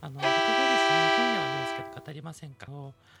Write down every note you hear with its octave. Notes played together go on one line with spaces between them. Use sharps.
E4 G4